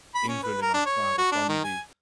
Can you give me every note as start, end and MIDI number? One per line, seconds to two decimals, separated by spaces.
0.15 0.26 83
0.29 0.39 61
0.44 0.59 71
0.62 0.74 70
0.74 0.82 62
0.86 1.18 73
1.18 1.28 66
1.32 1.45 62
1.49 1.63 51
1.64 1.80 80